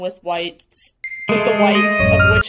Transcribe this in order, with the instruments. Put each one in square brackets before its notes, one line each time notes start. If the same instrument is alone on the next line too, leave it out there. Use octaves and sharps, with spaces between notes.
[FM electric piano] C7
[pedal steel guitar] G#3 A3
D#5
[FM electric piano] A1 F#2 C#5
[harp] F6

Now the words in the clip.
with whites with the whites of which